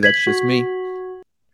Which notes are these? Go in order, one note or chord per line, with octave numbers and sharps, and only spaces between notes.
G#6 B6 F#7
F#4